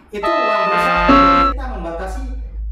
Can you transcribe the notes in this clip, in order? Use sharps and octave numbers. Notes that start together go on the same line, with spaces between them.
D#5 E5 A5
F3
C#4 E6